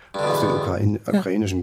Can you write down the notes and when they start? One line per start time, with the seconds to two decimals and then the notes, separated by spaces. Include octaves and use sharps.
0.14 G2
0.19 D3
0.23 B2
0.27 E2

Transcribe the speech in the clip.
auf den Ukraine, ukrainischen ja.